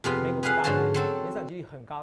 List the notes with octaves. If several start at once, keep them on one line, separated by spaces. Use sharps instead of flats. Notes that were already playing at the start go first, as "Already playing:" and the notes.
F2 C3 B3 F4
B3 G#4 B4 F5 F#5
G#2 D3 F3 F#4 C#5 A5
F#3 C4 A4